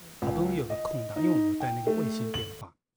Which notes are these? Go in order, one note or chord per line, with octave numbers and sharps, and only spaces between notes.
C#2
D#5
D#4
G5
A3
F#7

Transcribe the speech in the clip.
好不容易有个空档，因为我们有带那个卫星电话，